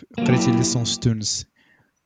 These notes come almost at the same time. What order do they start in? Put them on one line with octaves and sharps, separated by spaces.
A#3 F#3 A4 G4 E4